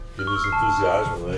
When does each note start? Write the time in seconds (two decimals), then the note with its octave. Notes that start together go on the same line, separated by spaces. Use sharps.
0.19 F6
0.27 C#6
0.36 E6
0.44 C7
0.53 A5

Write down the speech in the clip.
que nos entusiasmam, né?